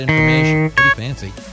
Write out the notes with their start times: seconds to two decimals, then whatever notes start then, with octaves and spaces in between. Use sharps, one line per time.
0.09 D#3
0.78 C#5